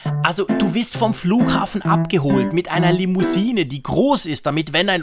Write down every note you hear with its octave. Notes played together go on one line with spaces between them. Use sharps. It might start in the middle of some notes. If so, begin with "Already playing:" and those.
D3
A3 C4 F4 A4
C3
E3 A3 C4
E3
G3 D4
E3
B3 E4 G4